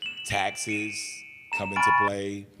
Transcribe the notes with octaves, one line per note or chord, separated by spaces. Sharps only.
E7 F#7
D7
C#7 D#7 E7
A#5 E7
G#5 B5 C#6 F6 A6 D7